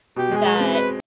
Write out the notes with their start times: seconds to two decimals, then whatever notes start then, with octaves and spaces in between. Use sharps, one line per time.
0.16 B2 G4
0.31 G#3 G#4
0.45 G#3
0.55 C4 B4
0.74 B4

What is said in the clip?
That